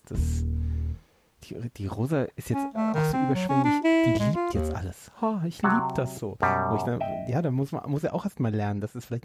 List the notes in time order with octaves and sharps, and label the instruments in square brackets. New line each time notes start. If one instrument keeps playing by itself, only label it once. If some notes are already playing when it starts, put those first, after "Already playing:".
[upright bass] D#1 D#2
[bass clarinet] C#4
A3
D#3
C4
F#3
C#4
D4
E4
G#3
F4
D#2
[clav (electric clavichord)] C3 F#3 F#5 A5
F#2 B2 G3
D#5 E5 G5